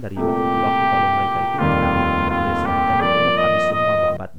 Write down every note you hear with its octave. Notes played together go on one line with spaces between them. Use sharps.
C2 A#2 A3 G4
F1 D#2 D#3 G3 F4
F4
G4
G2 F3 A#3 F4 D5
D#5
D#5